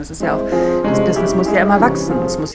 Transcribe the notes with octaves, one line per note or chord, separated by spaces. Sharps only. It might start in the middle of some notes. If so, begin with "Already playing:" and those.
G#3 C4 E4
F3 C4 F4 G#4
C3 F3 G#3 C#4
G3 C#4 E4 G4
G#3 E4 G#4
C3 E3 G3 C#4
F3 C4 F4 G#4